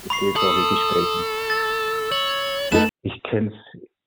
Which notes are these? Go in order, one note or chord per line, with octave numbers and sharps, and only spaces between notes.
B5 C#6 C7
A4 D#6 F#7
E6 A6
C#5 F#7
A3 B3 D#4 A4 B4 A5 E7